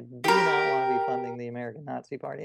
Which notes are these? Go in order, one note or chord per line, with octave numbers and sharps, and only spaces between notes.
G4 A#4